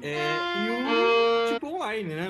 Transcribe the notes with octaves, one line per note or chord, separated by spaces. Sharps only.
F4
A#3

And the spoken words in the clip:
É, e um tipo online, né?